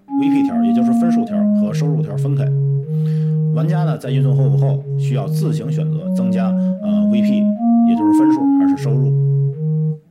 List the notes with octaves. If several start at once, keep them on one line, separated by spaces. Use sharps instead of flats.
C#4
A#3
G#3
D#3
C#3
D#3
C#3
C#3
D#3
D#3
F#3
G#3
A#3
D#4
C#4
C#3
D#3